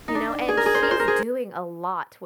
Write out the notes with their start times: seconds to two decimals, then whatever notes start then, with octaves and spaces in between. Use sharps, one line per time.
0.08 D#4
0.15 D4
0.48 G#4
0.57 A#4
0.66 G#4
0.75 C5
0.82 A#4
0.91 C5
1.00 A#4
1.08 G#4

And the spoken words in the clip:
You know, and she's doing a lot.